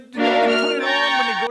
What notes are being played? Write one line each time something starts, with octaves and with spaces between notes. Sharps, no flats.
A#3 D4 F#4 A#4 E5 F5
F6
G5 A#5 C#6 G6 A6